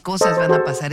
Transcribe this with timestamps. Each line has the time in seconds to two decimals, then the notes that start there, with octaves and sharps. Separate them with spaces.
0.21 A4 C5 D#5
0.37 C5
0.49 F#4 G#4 A4 C5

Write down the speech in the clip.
cosas van a pasar